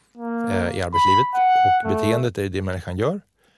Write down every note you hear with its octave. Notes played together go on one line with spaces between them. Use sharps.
A#3
B5
F#5
A3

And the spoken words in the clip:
eh, i arbetslivet. Och beteendet är det människan gör